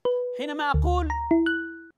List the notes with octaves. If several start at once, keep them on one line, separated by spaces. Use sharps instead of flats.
B4
D2
A#5
E4
F#6